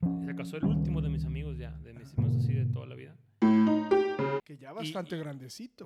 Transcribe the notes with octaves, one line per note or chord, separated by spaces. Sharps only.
F3 C#4
C#2 D#3 G3 C#4
G#2 B2 D3 A#3
A2
D#4
G4
C#3